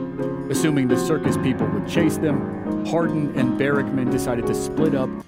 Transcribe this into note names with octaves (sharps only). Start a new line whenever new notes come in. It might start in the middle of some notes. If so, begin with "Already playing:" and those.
Already playing: C#3 F3 C4
C#3 F3 C4
C3 F3 C4 F#4
C3 F3 C4 F#4
G#1 F#2 F3 C4
G#1 F#2 F3 C4
G#1 F#2 D#3 G#3
G#1 F#2 D#3 G#3
G#2 F3 A#3 D#4
G#2 F3 A#3 D#4
A#1 G#2 F3 C4 D#4
A#1 G#2 F3 C4 D#4
C#3 G#3 C#4 F#4
C#3 G#3 C#4 F#4
G#2 F3 A#3 C#4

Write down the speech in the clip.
Assuming the circus people would chase them, Hardin and Barrickman decided to split up